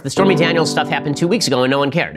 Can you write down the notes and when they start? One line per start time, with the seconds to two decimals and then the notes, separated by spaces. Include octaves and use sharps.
0.17 D3 G3 B3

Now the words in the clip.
The Stormy Daniels stuff happened two weeks ago and no one cared.